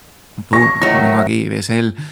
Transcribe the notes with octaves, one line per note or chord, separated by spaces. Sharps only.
C#6 A#6
D#3 F#3 A3 F#4 A#6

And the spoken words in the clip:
Tú vengo aquí, ves el,